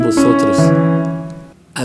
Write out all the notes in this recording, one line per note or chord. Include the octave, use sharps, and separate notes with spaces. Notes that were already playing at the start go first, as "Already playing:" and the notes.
Already playing: E4
C#4
E3